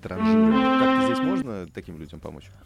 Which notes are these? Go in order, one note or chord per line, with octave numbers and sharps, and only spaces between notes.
A3
C4